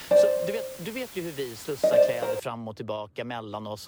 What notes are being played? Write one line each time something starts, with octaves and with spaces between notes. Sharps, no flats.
C5 D5
D#5
C5 D5
A#4 C5